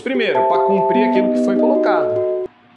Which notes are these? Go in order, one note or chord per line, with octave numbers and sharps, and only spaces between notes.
G4
C5 E5 A5
G4
C5 E5 A5
B3
D#4 G4 D#5
B3
D#4 G4 D#5
F#4
A4 D#5
F#4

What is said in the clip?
Primeiro, para cumprir aquilo que foi colocado.